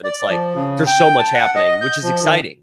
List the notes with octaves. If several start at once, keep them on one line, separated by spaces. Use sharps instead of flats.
D5
F3
C#3
G5
A5
F#5
D#5
G6
F3
D#3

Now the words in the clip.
And it's like there's so much happening which is exciting.